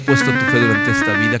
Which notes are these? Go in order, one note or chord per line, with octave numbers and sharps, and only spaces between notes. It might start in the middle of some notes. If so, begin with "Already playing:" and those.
C#4
B3
C4
D4
C#4
D4
C#4
D#4
D4